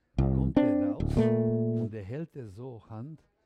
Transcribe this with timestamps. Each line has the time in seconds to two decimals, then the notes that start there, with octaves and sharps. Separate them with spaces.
0.18 C2
0.56 C4 D4
1.00 D1
1.17 A#2 A3